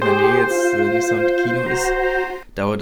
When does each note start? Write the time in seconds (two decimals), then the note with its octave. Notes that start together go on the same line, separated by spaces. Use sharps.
0.02 G4 G#4 C5
0.51 F4
1.66 F#4 A#5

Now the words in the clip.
in der Nähe jetzt äh, nicht so ein Kino ist, dauert